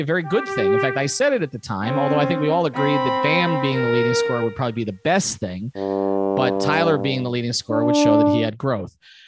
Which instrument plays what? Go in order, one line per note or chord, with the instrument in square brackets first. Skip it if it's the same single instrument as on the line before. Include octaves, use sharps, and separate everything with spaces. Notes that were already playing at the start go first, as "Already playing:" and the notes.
[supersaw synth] G4
[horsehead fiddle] C4 C#4
C4 B5
A#4
[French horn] G2
D4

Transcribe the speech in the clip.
a very good thing. In fact, I said it at the time, although I think we all agreed that Bam being the leading scorer would probably be the best thing, but Tyler being the leading scorer would show that he had growth.